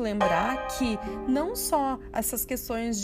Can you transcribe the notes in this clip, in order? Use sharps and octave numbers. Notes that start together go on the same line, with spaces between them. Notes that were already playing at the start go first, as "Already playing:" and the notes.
C5 D5 D#5 G5 G#5 C6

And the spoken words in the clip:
lembrar que não só essas questões